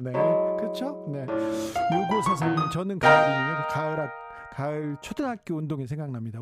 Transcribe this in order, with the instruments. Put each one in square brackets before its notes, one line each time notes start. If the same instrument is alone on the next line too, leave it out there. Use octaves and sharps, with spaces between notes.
[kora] F#3 G#3 E4 A4
A2 D4 F4
[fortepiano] F5
G5
B5
C#6
E2
D#6
A#4 D#5 F5 G5 A#5